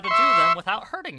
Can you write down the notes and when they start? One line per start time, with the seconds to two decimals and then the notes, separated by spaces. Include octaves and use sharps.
0.04 C#6
0.07 C6
0.11 E5
0.14 E6